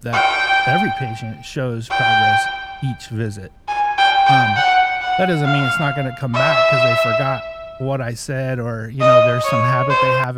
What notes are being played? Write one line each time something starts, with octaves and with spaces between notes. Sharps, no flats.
G5
G5
G#5
G5
G5
F#5
F#5
F5
E5
D#5
C#5
C5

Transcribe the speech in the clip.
that every patient shows progress each visit. Um, that doesn't mean it's not going to come back because they forgot what I said, or you know, there's some habit they have